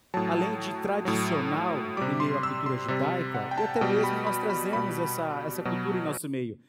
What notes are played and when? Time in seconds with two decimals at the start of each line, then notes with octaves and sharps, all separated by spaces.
0.14 A2 F#3 A5
1.05 A2 F#3
1.97 C3 G3 D6
2.20 C6
2.43 E6
2.66 C6
2.88 C3 G3
3.34 F#5
3.51 G5
3.58 A5
3.81 B2 G3 G5
4.04 B5
4.27 B5
4.50 B5
4.73 B2 G3 B5
5.65 B2 F#3